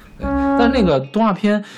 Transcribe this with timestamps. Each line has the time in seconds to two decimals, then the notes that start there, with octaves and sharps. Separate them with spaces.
0.23 C2 C#4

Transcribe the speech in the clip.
对。但是那个动画片，